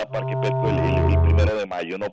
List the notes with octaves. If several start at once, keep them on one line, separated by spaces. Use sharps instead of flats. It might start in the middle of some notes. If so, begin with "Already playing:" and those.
C3
E2